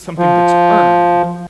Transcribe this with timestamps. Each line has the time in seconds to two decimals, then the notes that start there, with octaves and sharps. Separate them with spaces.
0.18 F3